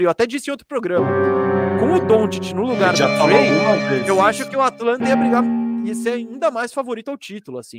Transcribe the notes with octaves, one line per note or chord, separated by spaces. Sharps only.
G2 C3 F#3 C#4 G4 C5
C#3 G#3 D5
A#3 G4 A#4 G5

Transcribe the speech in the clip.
E eu até disse em outro programa. Com o Doncic no lugar do Trey, eu isso. acho que o Atlanta ia brigar ia ser ainda mais favorito ao título, assim.